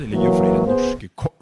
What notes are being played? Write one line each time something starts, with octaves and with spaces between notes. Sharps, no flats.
E3 F#3 A#3
B3 G#4 C5